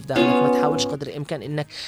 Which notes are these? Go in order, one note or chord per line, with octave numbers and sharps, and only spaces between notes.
B3 C#4 F4